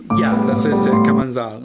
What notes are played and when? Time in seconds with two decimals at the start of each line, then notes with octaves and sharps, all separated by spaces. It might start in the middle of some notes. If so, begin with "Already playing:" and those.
0.10 A2 D6
0.32 G3 B3
0.51 A2
0.72 G3 B3
0.92 A2 C6